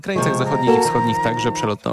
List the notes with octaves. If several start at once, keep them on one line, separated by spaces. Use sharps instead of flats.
C3 F3 G#3 C#6
A#5
A#3 F#4 A4
D#3 F3